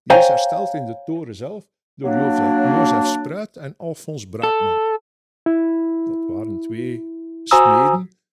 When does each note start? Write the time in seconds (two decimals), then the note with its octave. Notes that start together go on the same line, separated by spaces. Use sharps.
0.10 C5 C#5 F5 G5 G#5 A#5
2.04 F#3 A#3 D4
4.43 A4
5.46 E4
7.51 F#4 C5 G#5 A#5 D#6 E6